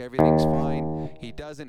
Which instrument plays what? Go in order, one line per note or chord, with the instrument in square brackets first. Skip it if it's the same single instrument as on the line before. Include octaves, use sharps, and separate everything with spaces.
[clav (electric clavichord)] D#2